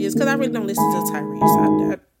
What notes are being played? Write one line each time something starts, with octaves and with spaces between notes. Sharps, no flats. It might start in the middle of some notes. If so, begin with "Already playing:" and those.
Already playing: D#3 A#3
D#3 A#3
D#3 G#3 G#5 B5
D#3 G#3 G#5 B5